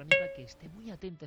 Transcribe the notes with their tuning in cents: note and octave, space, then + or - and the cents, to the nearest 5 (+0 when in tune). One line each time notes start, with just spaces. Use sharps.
C#5 -25